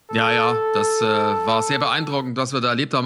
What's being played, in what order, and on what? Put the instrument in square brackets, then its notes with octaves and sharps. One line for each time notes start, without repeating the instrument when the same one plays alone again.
[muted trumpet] A4